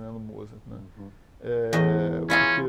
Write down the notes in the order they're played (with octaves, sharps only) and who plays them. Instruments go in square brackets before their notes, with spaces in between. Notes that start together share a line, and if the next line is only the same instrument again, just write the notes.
[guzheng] E2 D#5
[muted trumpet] C#4 [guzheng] E4 F4 G#4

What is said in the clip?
né, no Mozart, né? Uhum. É, porque